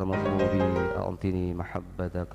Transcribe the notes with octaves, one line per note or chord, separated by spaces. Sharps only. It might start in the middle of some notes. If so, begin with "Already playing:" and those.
G#2 D#3 G3 D#5
C#5
C5 D#5
G#4 C5
G4 A#4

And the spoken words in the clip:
مطلوبي. أعطني محبتك